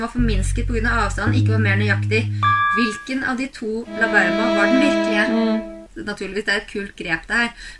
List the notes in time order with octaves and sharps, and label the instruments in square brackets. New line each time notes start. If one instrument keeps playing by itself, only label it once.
[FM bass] F#1
G#2
[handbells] D6 G#6
[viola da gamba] G#3 E4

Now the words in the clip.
var forminsket pga. Av avstand, ikke var mer nøyaktig. Hvilken av de to La Berma var den virkelige? Mm. Naturligvis, det er et kult grep det her.